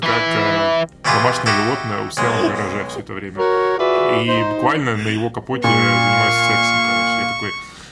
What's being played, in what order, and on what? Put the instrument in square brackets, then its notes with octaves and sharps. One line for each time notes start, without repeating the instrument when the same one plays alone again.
[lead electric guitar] E3 E4
[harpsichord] B2 E3 B3 F4 G4 G#4
D#4 E4 F#4 G4 A4
B1 G#3
[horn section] F#4 A#4 C#5
F4 F#4 G#4 B4 D5 E5
D#4 C5
[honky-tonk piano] A#2 [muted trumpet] F5 [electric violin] C#6